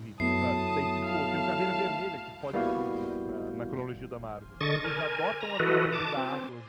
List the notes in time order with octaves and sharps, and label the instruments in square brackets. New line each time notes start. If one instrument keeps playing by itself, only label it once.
[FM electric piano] F#2 B3 [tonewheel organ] F#3 A3 E4 [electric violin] A5 D#6 [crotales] C7
[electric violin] F5 A5
[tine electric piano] G3 A#3 B3 E4 F#4 F5
[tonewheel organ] D3 D#5 C#6 A6
A#4 G#5
A#5
E3 F#4 A4 B4 D#5
A5 D6
C4